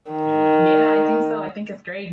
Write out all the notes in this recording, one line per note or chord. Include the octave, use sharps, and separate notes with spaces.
D#3